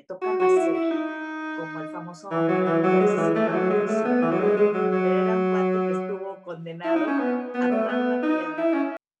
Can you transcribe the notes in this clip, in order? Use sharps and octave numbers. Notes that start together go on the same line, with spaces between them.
F#4
F#4
E4
E4
D#4
E3
F#3
E3
F#3
G#3
E3
A3
E3
F#3
G#3
A3
B3
E3
F#3
G#3
G#3
F#3
F#3
E4
D#4
C#4
B3
B3
A3
B3
D#4
E4
C#4